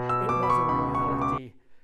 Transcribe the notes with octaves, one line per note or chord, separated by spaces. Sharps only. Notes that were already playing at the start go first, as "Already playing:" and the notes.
Already playing: B2
E6
B2 D6
B5
C#6
C#2 B5
C#6
C#2
D6